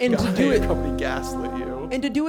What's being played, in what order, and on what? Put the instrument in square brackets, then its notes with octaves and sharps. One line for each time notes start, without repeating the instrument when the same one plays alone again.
[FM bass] F#3 [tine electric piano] G4 B4 C#5
[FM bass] F#1 [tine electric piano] E3 F4 D#5 [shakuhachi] C4